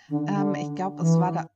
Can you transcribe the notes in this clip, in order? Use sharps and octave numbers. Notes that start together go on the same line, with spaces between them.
D3
D3
E3